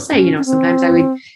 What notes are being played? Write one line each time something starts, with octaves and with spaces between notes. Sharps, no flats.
C#4
C#4
C4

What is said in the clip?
say, you know, sometimes I would